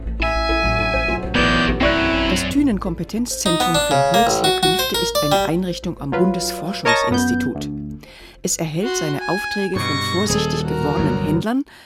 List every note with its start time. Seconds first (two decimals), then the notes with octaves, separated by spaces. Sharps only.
0.23 E5 G#5
0.58 A2 F#3
1.03 B1 F#3
1.35 D#3 E3 G#3 B3 D5 G6
1.81 F#2 C4 E4 C#6 F#6
3.46 D#4
3.60 B3
3.75 D4
3.91 C#3
4.14 A#3
4.27 A1
4.44 F#4
4.63 F#4
4.79 C5
4.95 A#4
5.15 D5
5.32 G3
6.12 F#3 F4 B4
6.85 A#4 C#5 D#5 A5 C#6 A#6
7.10 F#2 B3 G6
7.55 D2
8.83 F#4 C6
9.18 G#5
9.76 G2 B2 C#6 A#6
10.29 D#1 G#4 A4
10.64 F#4 A#4
10.97 G1 D2 F#3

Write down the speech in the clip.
Das Thünen Kompetenzzentrum für Holzherkünfte ist eine Einrichtung am Bundesforschungsinstitut. Es erhält seine Aufträge von vorsichtig gewordenen Händlern,